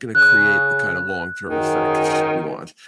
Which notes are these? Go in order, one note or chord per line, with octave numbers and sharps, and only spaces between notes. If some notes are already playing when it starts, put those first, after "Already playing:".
C#3 F#6
G#1 F#2 D#3 G#4